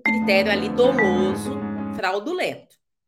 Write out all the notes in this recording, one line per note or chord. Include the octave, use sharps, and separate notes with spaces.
F2 A3
D3 F3 B3
F2
D3 F3 B3
F2
D3 F3 B3
F2 G#3
D3 F3 B3
G#2
G#3 C#4 G#4
G#2
G#3 C#4 G#4